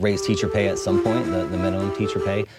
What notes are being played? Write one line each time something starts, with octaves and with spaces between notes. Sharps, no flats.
G4
A4
F4
G4
F4
E4
E4
E4
G4
A4
G4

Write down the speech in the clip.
raise teacher pay at some point, the, the minimum teacher pay.